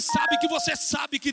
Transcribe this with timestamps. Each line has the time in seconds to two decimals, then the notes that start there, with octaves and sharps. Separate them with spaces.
0.09 A#5
0.19 G#6
0.28 F5